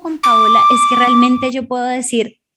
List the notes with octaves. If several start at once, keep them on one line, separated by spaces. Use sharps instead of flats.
D6